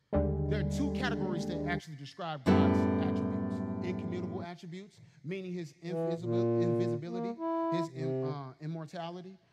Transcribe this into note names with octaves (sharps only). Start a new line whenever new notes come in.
D#2 D3 G3 G#3
F#2 A2 G3 B3 E4 A4
E3
A#2
A#3
E4
C3